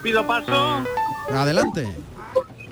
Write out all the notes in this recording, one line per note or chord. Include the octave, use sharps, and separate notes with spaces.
D4
B2
B4
A5
G#4